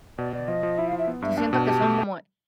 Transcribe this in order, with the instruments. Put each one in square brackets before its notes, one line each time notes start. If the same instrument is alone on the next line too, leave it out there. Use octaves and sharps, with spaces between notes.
[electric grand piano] B2 [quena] D5
[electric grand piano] B2 [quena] D5
[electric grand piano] F3 [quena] D#5
[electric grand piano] F3
[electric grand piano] E4 [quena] E5
[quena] F5
[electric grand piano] F3
[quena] E5
[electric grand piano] B3
[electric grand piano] G2 [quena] E5
[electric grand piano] D4 [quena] A5
[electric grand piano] B2 [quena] A5
[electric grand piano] G4 [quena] A5
[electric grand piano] A3